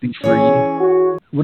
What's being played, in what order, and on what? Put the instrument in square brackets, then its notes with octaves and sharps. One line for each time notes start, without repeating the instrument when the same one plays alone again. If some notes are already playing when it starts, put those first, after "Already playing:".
[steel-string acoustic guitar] E3 G#4 C#5 [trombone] C#4
[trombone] F#4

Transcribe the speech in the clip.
be free. What